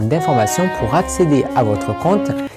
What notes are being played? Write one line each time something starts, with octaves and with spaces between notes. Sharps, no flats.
F#4
D#4
C4
C#4
F4
C#4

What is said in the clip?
d'informations pour accéder à votre compte